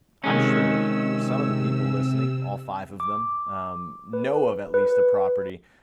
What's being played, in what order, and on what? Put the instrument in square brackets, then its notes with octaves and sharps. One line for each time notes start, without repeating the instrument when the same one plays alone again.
[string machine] C3 E6 [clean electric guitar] D#3 G#3 C#4
[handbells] D6
B4
B4